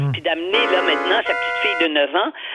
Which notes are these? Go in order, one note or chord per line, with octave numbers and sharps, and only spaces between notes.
C#4 D4 F4 G#4 A4 B4
B4 F5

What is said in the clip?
Puis d'amener là maintenant sa petite fille de 9 ans